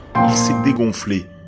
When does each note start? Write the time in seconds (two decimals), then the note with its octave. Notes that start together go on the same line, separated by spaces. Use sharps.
0.15 A#2 F3 A#3 G5 C6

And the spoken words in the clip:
il s'est dégonflé,